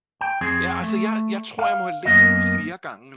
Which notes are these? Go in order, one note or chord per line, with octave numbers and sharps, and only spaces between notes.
G5
F2 C4 G#4
A3
F5
F#2 A#3 B3 D#5